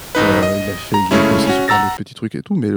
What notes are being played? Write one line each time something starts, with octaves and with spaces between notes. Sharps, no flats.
A1 D#4 B4
D#5
A#5
C#3 G#3 A3 C#4 E4
C#4 F#4
F#5 A#5 E6 A6 A#6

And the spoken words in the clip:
Euh, il, a fait, il avait bossé sur plein d'autres petits trucs et tout, mais,